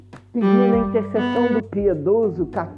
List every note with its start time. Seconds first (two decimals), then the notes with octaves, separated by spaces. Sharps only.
0.42 G3
1.17 B3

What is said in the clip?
pedindo a intercessão do piedoso,